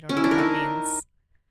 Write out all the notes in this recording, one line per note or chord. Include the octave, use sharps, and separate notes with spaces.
C#4
E4
D4
A#4
D#4